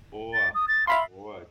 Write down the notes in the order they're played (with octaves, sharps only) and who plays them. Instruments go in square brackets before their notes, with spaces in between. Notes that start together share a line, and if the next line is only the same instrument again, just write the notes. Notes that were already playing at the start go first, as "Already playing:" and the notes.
[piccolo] A6
D#6
A6
[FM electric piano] E5 B5 C6 [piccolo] F5